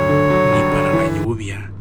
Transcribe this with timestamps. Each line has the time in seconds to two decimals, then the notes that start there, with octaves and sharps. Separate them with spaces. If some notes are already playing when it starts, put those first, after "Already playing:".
Already playing: D2 F#3 C#5
0.09 D3
0.30 F#3
0.52 G2
0.72 D3
0.93 E3